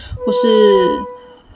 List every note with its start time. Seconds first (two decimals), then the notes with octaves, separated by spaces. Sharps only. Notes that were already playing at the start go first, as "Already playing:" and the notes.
0.19 B4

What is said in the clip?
或是